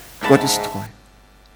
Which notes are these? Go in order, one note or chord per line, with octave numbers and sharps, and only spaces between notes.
C2 G#2 E5 A5 B5